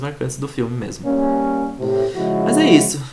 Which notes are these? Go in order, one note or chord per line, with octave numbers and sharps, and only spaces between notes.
G3 A#3 C#4
A2 C3
C#3 F3 G#3 E4 F#4